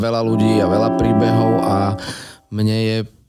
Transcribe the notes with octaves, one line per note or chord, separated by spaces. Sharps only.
F3 C#4 D#4 E4 G4